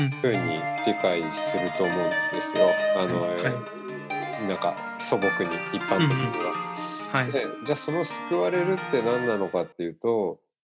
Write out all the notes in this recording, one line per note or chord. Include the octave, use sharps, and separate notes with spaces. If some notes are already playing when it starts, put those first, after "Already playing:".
Already playing: G5
D3
D4 F5
D3
D#4 F5
G#3
F5
D#4
D#5
D3 F5
D#5
A#3 F5
D#5
D5
D#4 D#5
D#4 D5
D#4
G#3 D#5
D5
G#3 D#5
G#3
G#3
G#3
G#3
D3
D3 G5
F5
D4 D#5
G3
A#3
A#3
F3 D5
F3
G4
F3
F4
D#4
A#3 G4
D#4 G4
G#4
F3
D#4
G#3
C4
D#4
C4
D4
A#3
A#3
D#3
F3 A#4
D3
F4